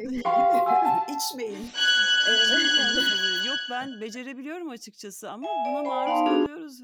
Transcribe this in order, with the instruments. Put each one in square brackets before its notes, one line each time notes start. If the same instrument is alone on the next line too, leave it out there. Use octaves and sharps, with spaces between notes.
[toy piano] G4 G5 C6 [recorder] F5
[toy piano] F#4
[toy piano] F#5 E6 [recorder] G#5
[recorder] A5
[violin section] F#6 G#6
[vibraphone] E5 G#5
D5
C5 G5 G#5 B5
B3 D#4 F5 A5 C6
D4 F4 F#4 G#4 A4